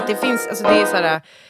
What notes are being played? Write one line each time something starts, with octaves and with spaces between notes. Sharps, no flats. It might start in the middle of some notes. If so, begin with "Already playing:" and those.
Already playing: F3 G#3 B3 D#4
A#4
F3 G#3 B3 D#4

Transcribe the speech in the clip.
att det finns, alltså det är så här,